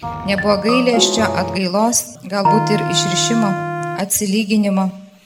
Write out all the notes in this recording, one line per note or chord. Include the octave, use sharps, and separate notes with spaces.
G1 D#2 A#3
G5 A6
F3 C#5 D6 D#6
E3 F3 G#3 C4 F#4 G#4 F5
F#2 B2 G#3 G#4 A#4 C#5
D#3 F4 A#5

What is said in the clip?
Nebuvo gailėščio, atgailos, galbūt ir išrišimo, atsilyginimo.